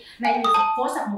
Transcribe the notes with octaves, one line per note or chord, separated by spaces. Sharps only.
G#5
G5
D#6
A5